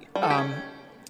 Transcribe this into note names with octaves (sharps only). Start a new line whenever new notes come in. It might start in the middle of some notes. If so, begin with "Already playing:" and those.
G3
A4
G4
C#4